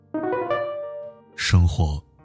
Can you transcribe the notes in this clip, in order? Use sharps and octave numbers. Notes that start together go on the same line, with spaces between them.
D#4
F#4
B4
F4
D5